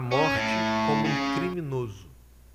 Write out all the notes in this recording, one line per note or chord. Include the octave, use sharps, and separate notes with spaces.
C#4
A2
C#3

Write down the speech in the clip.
morte como um criminoso,